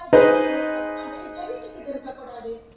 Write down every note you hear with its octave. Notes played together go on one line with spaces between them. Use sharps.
D#4 G#4 B4 C5 D#5